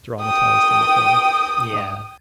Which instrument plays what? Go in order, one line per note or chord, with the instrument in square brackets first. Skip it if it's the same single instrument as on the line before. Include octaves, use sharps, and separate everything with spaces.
[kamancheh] G5 D#6